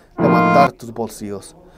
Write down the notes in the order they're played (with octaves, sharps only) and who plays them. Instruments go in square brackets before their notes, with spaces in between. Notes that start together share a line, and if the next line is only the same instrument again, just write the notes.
[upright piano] A2 F3 A#3 D#4 [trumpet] F4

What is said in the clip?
levantar tus bolsillos.